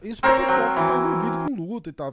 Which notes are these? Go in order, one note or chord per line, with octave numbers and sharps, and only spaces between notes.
C4 A#4 C5 C#5
F#3
E3